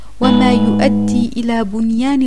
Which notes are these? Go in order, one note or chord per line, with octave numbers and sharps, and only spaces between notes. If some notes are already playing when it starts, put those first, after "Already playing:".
G#2 B4